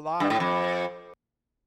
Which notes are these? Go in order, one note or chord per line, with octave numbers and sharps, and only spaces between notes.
G2
A2
F2